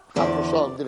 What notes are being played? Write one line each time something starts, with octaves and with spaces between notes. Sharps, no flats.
E2 D3 F3 D5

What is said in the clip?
Chas Shalom did